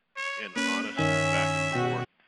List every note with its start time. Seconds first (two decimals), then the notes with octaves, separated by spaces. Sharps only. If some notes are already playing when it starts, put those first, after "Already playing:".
0.17 C#5
0.56 A#3 C#4 B4
0.98 G2 D#3 C#4 E5 G#5
1.73 B2 F#4 G5